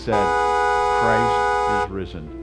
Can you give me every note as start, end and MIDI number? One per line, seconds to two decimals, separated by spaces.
0.12 1.83 68
0.12 1.83 71
0.12 1.83 78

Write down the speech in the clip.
said, Christ is risen